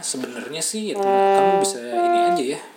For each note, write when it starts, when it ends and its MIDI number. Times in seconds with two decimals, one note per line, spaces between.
0.96 1.72 55
1.93 2.35 65